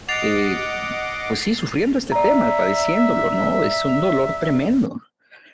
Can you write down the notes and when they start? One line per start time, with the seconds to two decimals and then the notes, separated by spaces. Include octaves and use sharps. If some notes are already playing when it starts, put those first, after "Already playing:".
0.09 D#5 F#5 D6 A6 C7 F7
2.12 D5 E5 A#5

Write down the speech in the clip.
eh, pues sí, sufriendo este tema, padeciéndolo, ¿no? Es un dolor tremendo.